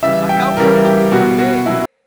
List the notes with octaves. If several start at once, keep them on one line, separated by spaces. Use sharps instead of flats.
C#3 E3 G3 E5
G5
C#3 E3 G3 A#4
G4
B2 F#3 F#4
F#4
B2 F#3 E4